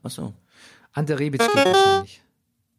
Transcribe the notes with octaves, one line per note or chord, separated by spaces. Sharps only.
A#3
G#4
C#4
F#3
G4